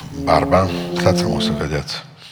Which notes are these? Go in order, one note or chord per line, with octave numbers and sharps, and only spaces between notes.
C#3
F2
F3
A3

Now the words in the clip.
barba. Stați mă să vedeți.